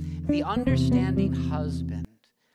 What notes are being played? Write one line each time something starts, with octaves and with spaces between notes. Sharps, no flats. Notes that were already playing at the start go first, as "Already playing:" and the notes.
Already playing: E2 D3
D4
B3
E2 C3 C4
B3
G3